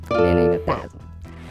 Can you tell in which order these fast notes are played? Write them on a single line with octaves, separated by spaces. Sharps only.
D5 F4 A4